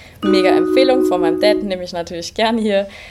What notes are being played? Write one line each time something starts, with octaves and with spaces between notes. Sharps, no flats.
D#4 F#4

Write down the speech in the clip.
mega Empfehlung von meinem Dad, nehme ich natürlich gern hier